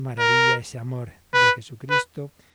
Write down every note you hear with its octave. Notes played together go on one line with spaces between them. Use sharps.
A#4
B4
B4